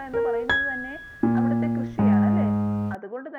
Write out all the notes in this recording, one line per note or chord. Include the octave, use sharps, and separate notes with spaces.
A#4
G#6
A#2
G#2